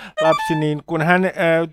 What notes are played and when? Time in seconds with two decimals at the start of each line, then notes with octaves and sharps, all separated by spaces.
0.18 D#5
0.25 A5
0.32 D6
0.39 A5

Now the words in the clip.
lapsi, niin kun hän, äh,